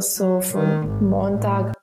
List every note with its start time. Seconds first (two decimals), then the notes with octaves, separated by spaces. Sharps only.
0.15 F#3
0.52 D#3
0.87 G#1
1.34 A2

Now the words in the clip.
so von Montag